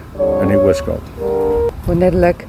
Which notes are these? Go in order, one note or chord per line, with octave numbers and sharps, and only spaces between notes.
F2 D3 G3 C#5
G2 D3 G3 A#4